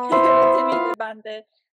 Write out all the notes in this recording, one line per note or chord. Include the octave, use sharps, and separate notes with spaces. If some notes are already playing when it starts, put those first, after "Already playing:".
Already playing: B3
E4 C5
B3 E5
F4 F5